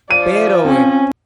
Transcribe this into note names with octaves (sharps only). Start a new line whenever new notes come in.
F3 D5 D#7
C4 C#4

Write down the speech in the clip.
Pero, güey.